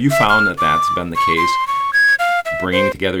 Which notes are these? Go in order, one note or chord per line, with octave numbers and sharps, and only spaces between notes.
E5
F6
D6
C#6
C6
C#6
G#6
F5
E5
C5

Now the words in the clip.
you found that that's been the case? Bringing together